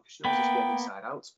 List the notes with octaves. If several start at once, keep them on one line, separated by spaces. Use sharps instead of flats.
A#3 B3 G5